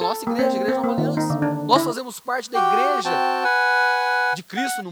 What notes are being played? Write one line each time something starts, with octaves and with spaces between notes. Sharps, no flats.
A4
A#3
C4
C4
A#3
D#3
D#4
D3
D4
E4
F#4 G4 G5
C4 F#4 G5 A5
B4 F#5 G#5
F#5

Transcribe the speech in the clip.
nossa igreja, a Igreja Nova Aliança. Nós fazemos parte da igreja de Cristo no